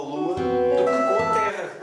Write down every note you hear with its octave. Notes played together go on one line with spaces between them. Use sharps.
F#4
B3 C4
C#4
E5
A5